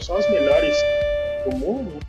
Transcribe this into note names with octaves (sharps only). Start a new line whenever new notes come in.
D5